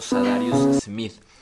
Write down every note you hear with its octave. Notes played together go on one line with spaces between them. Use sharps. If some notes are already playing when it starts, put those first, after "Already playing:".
B3
C#3